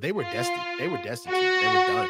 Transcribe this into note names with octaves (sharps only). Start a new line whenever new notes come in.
F4
F#4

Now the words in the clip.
They were destined. They were destitute. They were done.